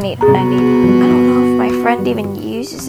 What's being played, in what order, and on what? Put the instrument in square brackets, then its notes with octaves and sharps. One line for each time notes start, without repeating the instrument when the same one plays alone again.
[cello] B3 F#4 [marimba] G#4 A#5